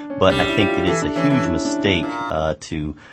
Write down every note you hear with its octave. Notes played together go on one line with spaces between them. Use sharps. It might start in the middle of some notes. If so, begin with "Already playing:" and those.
Already playing: D4
C#4
G3 D4
E4
G4
F4
E3 A4
D4
E3 C#4
E3 D4
E4
D4
D4
A#2 D4